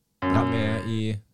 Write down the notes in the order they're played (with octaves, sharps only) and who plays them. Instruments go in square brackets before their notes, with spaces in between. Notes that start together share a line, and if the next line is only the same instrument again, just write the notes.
[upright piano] F#2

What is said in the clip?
Er Ja. med i